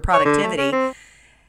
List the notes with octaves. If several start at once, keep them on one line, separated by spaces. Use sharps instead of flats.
C#5
D3
A3
C#4
C4